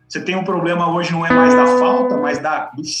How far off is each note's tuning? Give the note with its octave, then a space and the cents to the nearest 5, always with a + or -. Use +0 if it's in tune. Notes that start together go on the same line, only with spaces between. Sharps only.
B3 +20